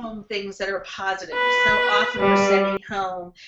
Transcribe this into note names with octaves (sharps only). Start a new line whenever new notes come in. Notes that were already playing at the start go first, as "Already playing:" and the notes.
B4
G3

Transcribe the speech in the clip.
home things that are positive because so often we're sending home